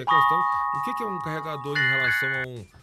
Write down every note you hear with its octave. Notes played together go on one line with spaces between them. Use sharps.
G#5 B5 C#6 D#6 A#6
F#6 A6 A#6 C7 F#7
F#6 G#6 C#7